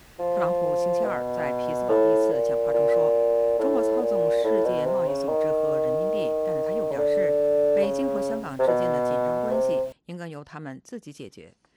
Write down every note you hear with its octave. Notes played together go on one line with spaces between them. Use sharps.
F3
B2
A2
A#2
A#2
A2
A#2
A2
B2
C3
C#3
D#3
C#3
D3
C#3
C3
B2
C3